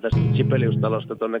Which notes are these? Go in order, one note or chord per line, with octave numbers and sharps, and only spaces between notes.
A#2 C#3 E3 G#3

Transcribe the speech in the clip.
tästä Sipeliustalosta tuonne